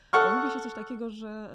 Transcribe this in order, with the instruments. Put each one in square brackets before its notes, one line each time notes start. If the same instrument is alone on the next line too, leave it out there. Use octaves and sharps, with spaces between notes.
[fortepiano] A4 F#5 C#6 F6